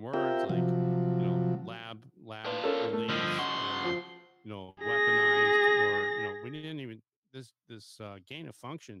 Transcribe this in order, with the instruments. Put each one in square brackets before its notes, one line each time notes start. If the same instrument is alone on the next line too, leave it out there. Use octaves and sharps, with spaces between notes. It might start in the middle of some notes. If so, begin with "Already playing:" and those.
[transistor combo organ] C4 F4 G4 A#4 E5 G5
C3 F3 F#3
[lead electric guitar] D4 F4 [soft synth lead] B4
[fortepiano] C#4 A4 [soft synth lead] A#4
[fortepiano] A3
[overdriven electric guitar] G2 D3 [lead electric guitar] F3 [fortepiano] D#5 [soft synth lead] E6
[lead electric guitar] C#3 F#4 [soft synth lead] F#5 [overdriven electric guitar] C6
[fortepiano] F3
[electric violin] G#4 A#6